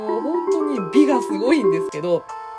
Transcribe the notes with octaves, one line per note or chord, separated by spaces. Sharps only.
F4
D#4
F4
G4
G#4
A#4
G4
F4
D#4
F4
G4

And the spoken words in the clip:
もう本当に美がすごいんですけど、